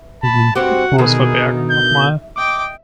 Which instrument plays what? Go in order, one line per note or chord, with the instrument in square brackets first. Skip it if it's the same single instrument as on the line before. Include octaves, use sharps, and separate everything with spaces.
[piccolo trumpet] A5 [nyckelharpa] B5
[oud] G2 C4 G4 [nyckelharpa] F#4 [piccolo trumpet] F#5
[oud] B2 D3 D#3 [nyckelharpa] D#4 [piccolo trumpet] G#4
[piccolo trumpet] G6
[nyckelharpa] D#5 G5 [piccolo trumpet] D6